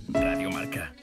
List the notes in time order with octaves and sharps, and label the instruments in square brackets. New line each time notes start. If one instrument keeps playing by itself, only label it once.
[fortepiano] C#3 E5